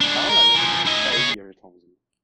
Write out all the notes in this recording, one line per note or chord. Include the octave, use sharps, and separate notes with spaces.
G#3 D4
A#4
E3 F3
E4 D#5
G#4 C#5